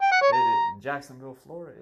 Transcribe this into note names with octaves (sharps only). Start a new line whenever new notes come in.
G5
F#5
C#5
A#5